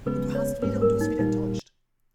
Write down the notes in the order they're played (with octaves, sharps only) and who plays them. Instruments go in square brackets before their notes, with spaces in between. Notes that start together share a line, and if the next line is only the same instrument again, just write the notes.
[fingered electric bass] C#3 G#3 B3 [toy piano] B4
[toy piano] C#5
[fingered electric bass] G#2 G3 A#3 C#4 [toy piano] B4
[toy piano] A#4
D#4
[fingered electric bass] A#2 G3 A#3 [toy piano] D#4